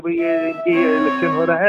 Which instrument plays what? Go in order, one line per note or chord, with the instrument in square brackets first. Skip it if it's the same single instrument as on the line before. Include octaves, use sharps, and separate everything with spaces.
[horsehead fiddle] E5
C4 C#5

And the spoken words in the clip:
भाई ये इनकी इलेक्शन हो रहा